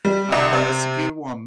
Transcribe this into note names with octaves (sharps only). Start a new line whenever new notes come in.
G3
C2
C3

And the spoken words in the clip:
Ah, that's a good one.